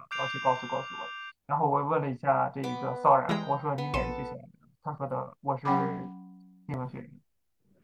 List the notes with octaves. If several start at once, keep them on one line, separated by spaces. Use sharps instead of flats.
D6 F6 G6 C7 D7 F7
B3 D6
E3 G3 G#3 G5 A#5
B3
A#1 A4 C6 D#7
F#3 C#4 F#5 G5 B5 D6